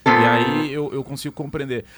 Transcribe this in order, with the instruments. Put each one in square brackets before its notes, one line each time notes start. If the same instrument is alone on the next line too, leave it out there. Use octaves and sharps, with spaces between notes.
[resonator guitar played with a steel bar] A#2 B3 C4 A4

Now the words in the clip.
E aí eu, eu consigo compreender.